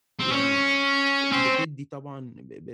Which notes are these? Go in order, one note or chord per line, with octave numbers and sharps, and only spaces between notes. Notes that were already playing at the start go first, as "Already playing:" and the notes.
C4
C#4
C4